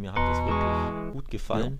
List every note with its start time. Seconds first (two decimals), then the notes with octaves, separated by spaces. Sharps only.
0.16 E2 B2 B4 A#5 C6 C#7
0.48 E3 G#3 C#6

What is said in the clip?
Mir hat das wirklich gut gefallen.